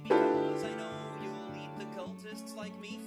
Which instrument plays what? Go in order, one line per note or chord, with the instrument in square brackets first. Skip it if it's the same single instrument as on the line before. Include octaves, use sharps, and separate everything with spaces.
[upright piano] D4 E4 F4 G4 A4 B4